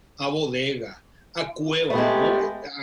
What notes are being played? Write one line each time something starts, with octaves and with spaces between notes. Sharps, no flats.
G#3 A3 B3 G4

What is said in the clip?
a bodega, a cueva, ¿no? Eh,